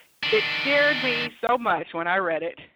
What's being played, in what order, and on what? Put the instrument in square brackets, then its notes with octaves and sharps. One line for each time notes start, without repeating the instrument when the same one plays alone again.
[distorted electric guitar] D#3 D4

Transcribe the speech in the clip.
it scared me so much when I read it